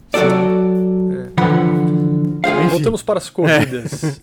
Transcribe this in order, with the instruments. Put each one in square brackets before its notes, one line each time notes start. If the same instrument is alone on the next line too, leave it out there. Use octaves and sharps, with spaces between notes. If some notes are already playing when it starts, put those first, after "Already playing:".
[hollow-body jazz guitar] F#3 F#4 A4 D5
D3 E3 F3 F#5 B5
F4 G#4 C5 F5